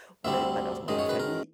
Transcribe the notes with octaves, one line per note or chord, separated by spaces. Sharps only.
D2 D3 G3 C4 E5
F#2 D#3 G#3 D#5
C#5
B4
A#4